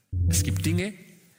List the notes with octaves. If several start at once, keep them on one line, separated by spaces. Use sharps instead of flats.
F#2
F2
E3
G2